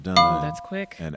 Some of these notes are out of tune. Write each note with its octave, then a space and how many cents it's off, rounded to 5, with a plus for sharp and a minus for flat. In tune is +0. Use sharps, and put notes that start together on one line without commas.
F5 +0 B5 +0 D6 +40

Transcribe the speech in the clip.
done. Oh, that's quick. And